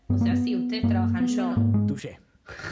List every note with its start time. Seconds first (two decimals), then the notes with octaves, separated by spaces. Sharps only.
0.10 G2 B3
0.21 A#3
0.32 B3
0.83 G2 A#3
1.20 B3
1.56 G#2 A#3
1.74 G#3